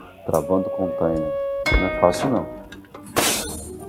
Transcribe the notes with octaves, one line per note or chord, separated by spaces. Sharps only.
C#5
B2 D#4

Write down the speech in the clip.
travando o container, não é fácil não.